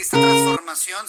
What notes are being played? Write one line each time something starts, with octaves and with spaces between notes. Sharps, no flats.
C#3 A#4